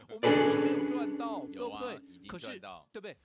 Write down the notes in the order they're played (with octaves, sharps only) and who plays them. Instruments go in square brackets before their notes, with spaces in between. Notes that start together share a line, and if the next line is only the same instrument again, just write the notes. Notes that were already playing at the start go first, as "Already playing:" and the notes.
[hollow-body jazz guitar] C#4 D4 G#4 A4 B4 D5